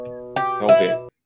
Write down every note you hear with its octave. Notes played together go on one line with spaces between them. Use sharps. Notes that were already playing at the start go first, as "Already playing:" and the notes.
Already playing: B2
G4
E4